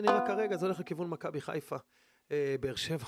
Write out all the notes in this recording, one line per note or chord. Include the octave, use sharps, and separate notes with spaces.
B3 F4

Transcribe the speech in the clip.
נראה כרגע, זה הולך לכיוון מכבי חיפה. אה, באר שבע